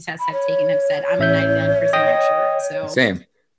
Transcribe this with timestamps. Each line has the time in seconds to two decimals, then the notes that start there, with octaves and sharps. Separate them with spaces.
0.20 B5
0.33 C#5
1.19 A1 E5 G6
1.93 D#5 G5 D#6